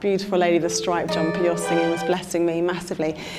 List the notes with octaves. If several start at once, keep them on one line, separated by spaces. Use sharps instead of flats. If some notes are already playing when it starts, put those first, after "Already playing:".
G#3
A4
F3 D#4 G#4 D5
B4 G5